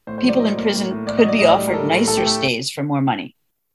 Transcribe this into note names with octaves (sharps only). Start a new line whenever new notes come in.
A2 C5
C5
F#3
D5
A2 D#5
A#3
A2
A2
A2 D5
D#5
F#3 D5
A2 D#5
D5
G3
A#4
G3 A4
A2
A2 A4
G4
A3 A4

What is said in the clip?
people in prison could be offered nicer stays for more money.